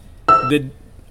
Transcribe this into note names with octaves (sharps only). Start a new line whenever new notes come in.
E6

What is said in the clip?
that